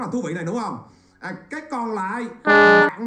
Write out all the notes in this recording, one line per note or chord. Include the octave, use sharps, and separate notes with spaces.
G#3 D4